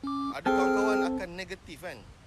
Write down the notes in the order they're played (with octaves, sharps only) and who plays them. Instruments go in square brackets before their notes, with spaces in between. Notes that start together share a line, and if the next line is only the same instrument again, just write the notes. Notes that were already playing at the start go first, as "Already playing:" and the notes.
[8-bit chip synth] C#4 D6
[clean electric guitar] C4 A4 [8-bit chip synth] G#4 G5 F6